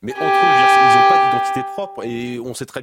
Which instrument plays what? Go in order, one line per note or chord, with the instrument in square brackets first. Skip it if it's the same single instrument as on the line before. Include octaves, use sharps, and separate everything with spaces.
[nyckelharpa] G4 G#5